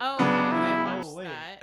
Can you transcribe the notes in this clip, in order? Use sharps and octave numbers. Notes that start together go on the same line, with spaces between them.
C#3 F#3 B3 D4
E4